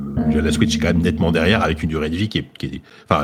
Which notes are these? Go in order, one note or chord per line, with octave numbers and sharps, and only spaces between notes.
D#2 A3 A#3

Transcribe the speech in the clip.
la Switch est quand même nettement derrière avec une durée de vie qui est, enfin,